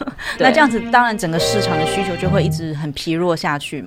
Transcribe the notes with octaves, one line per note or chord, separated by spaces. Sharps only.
A#3
A#1 C4 G4 A#4 C#5 D#5
F2 D#3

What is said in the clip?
哦、 那这样子，当然整个市场的需求就会一直很疲弱下去嘛。